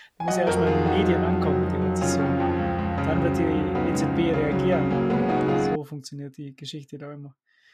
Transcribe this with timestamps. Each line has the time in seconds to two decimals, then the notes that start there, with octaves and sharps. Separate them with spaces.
0.20 G#5
0.28 F#3 D#5 F#5
0.47 F2 F#4 A#4
0.67 F2 F4 G#4
0.86 F2 D#4 F#4
1.05 F#3
1.25 F2
1.43 F#3
1.63 F#3
1.82 F#3
2.01 C#3 C#4 F4
2.21 F2
2.40 F2
2.59 C#2
2.78 C#2
2.98 C#3
3.17 F#3
3.37 F#3
3.56 F#3
3.75 C#3 B3 D#4
3.94 C#2
4.14 C#2
4.33 C#3
4.52 F#3
4.72 C#3
4.90 F#3 A#3 C#4
5.10 C#3 G#3 B3
5.29 C#3 D#4 F#4
5.48 F#3 F4 G#4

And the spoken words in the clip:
die muss ja erstmal in den Medien ankommen, die Rezession. Und dann wird die EZB reagieren. So funktioniert die Geschichte da immer.